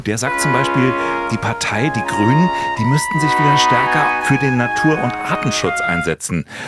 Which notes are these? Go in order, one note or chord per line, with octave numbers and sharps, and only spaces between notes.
G#3 C#4 F4 B4
A#4
A#4
G#3 C#4 F4 G#5
A#5
B5
B3 D#4 F#4
G#5
G#5
G#3 D#4 F#4 G#5
F#5
D#5
F5